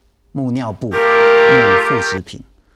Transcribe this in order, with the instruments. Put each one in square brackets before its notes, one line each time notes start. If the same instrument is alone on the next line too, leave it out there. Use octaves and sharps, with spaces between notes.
[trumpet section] A3 F4 G4 [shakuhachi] A#4